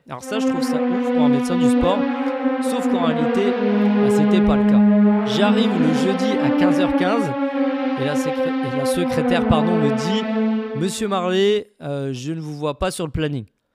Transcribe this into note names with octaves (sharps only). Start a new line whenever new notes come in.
C4
B3
B3
C#4
C4
C4
B3
A#3
B3
G#3
G#3
G#3
A3
B3
C4
D4
C#4
C4
C4
C4
B3
A3